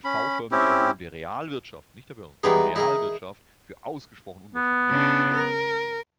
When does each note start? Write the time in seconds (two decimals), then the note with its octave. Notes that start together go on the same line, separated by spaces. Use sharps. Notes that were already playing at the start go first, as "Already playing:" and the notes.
0.04 C#4 B5
0.51 C4 C#4 E4 G4
2.43 E3 G3 G#3 B3 D#4 G#4
2.76 D#4 E4 G#4 A#4 D#5
4.55 B3
4.90 C#3 D4
5.34 A#4